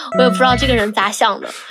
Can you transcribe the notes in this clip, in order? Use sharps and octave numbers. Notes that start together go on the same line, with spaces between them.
F#3 E5
A#1 B6 C#7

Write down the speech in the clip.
我也不知道这个人咋想的，